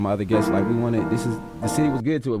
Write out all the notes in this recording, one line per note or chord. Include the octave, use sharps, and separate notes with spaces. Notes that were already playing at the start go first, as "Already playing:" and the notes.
A2 E3 G3 A#3
E3 G3 A#3 D4
F2 E3 A#3 D4 F4